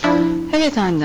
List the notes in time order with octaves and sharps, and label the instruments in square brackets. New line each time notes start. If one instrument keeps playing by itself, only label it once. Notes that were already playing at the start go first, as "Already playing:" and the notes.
[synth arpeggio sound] F3 D4 E4